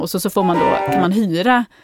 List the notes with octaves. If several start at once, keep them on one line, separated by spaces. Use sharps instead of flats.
G#5
G3 D4 B4 A#5
G5
C#3 F#5